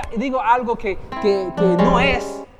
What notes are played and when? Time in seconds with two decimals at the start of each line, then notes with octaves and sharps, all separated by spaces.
1.12 C4 E4
1.57 F3 D4
1.79 G3 G#3 C#4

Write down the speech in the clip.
digo algo que, que, que no es,